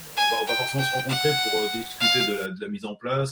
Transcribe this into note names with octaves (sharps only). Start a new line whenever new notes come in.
G#5
G5
G5
F#5
F5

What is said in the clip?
on va, on va forcément se rencontrer pour euh, discuter de la, mise en place,